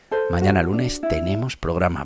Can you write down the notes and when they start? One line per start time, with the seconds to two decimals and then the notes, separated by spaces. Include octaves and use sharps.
0.11 A4 C5
0.42 F#4
0.73 D4
1.03 E4